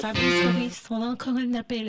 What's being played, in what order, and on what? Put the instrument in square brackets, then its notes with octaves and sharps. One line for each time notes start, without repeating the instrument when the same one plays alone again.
[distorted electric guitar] F3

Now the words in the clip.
Fabrice, Fabrice, on a encore un appel.